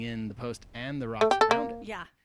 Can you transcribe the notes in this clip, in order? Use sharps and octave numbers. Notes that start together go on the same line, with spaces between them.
A3
G4
A4
A#3